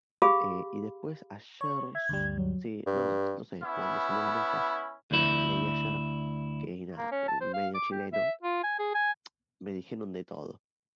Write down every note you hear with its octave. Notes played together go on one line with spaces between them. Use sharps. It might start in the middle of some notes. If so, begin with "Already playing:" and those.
G4 G#4 F5 B5 D#6
C#5 C#6
E5 G#6
D2 G2 G3
F#3
G2
B3 C#4 E4
D2 E4
A#3
C#4
A5
C5
F5
D6
G4
E5
F4
G#5
G#4
G#5